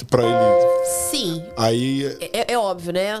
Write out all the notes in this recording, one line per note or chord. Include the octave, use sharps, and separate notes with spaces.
F4 C5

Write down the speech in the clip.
para ele. Sim. Aí. É, é óbvio, né?